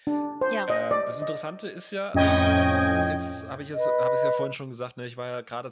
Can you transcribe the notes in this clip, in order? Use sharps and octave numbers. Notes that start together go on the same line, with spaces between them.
D4
C5
D#5
D5
D#5
F2 A2 C#4 D#5 G5 G#6
B4 D#5